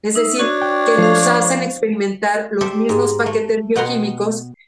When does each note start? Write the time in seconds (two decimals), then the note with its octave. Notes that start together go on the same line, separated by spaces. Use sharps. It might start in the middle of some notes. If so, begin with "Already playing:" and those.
0.15 D#4 E5
0.39 D4 F#4 C#5
0.62 G5
0.98 F3 C5 F5
2.61 G4 A4 C5 D5 E5
2.89 G#2
3.26 A3
3.76 B2 B3 F#5 G5 A#5 C6